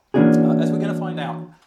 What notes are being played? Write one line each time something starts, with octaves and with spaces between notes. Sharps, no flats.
E3 A#3 C#4 D4 F#4 G#4